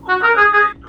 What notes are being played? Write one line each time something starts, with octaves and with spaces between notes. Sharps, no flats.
F#4
A#4
G#4
G#4